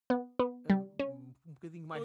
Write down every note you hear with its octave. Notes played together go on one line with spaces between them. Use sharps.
B3
B3
G3
C#4